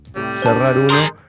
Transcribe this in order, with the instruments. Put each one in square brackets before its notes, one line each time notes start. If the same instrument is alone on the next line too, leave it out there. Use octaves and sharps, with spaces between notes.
[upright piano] A2 C3 [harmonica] G3
[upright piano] C#4 D4 [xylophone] C5 A5
[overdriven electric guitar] G#4 A#4 [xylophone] C6 D#6 G6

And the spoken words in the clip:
cerrar uno